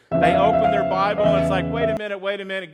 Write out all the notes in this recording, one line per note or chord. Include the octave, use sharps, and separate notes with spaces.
E2 C#3 F3 E5
F5
E5
F5
E5
F5
E5
D#5
E2 C#3 E3 E5
E5